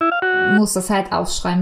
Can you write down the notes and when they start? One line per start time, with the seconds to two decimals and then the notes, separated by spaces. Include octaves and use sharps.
0.01 E4
0.12 F5
0.22 F#4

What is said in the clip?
muss das halt aufschreiben.